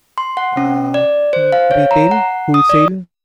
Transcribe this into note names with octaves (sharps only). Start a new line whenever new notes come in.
C6
F#5
C#4
D5
C5
F5
C#5
A#5
F#5
D#6
D5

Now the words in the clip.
ah, retail, wholesale,